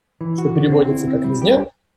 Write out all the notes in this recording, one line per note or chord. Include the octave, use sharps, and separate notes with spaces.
E3
F#4
D3
C4
E4
C4
G3
G4